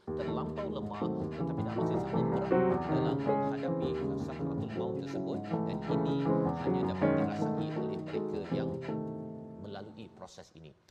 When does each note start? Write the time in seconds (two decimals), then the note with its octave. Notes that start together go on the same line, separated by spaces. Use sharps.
0.07 D#2
0.26 D#3 A3
0.45 D#2
0.63 D#3 G#3
0.82 G#2
1.01 D#3 F#3 A3 C4
1.20 D#2
1.38 C#3 E3
1.58 A2
1.76 E3 A3 D#4 F#4
1.94 C2
2.13 C3 E3 A3
2.32 C2
2.51 C3 F#3 C4 F#4
2.70 E2
2.89 C3 D#3
3.07 C#3
3.26 G#3 C#4 G#4
3.44 C#3
3.63 E3 C4
3.82 D#2
4.01 C#3 G#3
4.20 D#2
4.39 C#3 E3
4.57 A2
4.76 F#3 C4 F#4 A4
4.94 C#3
5.13 F#3 C#4 E4
5.32 G#2
5.51 E3 A3
5.70 C#2
5.88 C#3 E3 A3
6.08 C#3
6.25 E3 G#3 C4
6.45 E2
6.64 C#3 F#3
6.83 F#2
7.01 D#3 G#3 C#4
7.20 G#2
7.39 D#3 A3
7.57 D#3
7.76 A3 D#4 F#4
7.95 D#3
8.14 G#3 D#4 F#4 A4
8.32 E2
8.51 C3 E3 G#3 C4
8.69 C3
8.88 D#3 A3